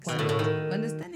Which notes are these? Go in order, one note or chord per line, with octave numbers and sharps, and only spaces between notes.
B2
A2
A2
D#3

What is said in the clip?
Cuando, exacto. cuando están